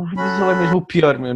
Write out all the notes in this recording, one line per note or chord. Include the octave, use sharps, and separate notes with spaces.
C#4 F#4 A4 B5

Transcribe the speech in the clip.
O Vin Diesel é mesmo o pior, meu.